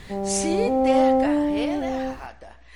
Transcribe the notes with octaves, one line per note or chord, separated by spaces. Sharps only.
G3
C4
D4
C4